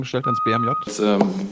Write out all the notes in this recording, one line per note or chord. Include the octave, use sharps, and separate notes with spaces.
D#6